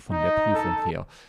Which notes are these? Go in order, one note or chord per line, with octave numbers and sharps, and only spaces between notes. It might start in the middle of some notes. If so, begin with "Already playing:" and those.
D#4
A4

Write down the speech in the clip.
von der Prüfung her.